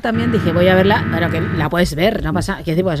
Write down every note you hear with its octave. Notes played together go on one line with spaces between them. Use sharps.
F#2 A2 D#3 E3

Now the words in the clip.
también, dije, voy a verla, bueno, que la puedes ver, no pasa, quiero decir, pues